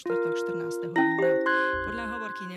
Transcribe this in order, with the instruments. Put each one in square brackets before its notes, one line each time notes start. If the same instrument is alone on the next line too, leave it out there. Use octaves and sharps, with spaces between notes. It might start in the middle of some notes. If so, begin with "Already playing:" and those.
[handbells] F4 A#4
[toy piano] C#4 E4 [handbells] A#6
[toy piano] G4 C5
[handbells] C6 F#6 G#6